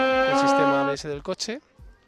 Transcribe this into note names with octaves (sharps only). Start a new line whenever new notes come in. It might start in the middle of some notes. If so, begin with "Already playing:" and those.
Already playing: C4
C#4